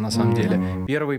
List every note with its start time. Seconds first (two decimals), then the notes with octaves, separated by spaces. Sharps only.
0.12 A#2
0.44 F#2